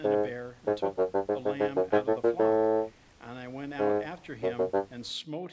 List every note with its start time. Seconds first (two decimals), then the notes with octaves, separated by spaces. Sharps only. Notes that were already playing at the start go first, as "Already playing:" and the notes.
0.04 G#2
0.67 G#2
0.82 G2
0.98 F#2
1.14 G2
1.29 G#2
1.45 G#2
1.60 G#2
1.76 F#2
1.92 G#2
2.08 A2
2.24 A#2
2.39 A2
3.80 G#2
4.43 F#2
4.59 F#2
4.74 G2